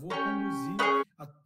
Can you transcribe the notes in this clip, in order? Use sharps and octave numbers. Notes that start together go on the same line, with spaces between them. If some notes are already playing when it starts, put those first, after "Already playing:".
C#4 G4 A#4 C#5
C#4 G#4 B4 D#5